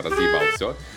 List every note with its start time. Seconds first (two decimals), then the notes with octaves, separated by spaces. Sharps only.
0.10 G4
0.15 G#4
0.39 A4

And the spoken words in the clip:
разъебал все.